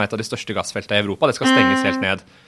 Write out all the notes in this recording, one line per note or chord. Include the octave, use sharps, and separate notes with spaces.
C4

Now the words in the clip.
er et av de største gassfeltene i Europa. Det skal stenges helt ned.